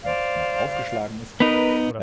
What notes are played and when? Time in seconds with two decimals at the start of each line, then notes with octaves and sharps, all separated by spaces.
0.04 C5 D5 F5
1.40 B3 D#4 A#4 B4 D#5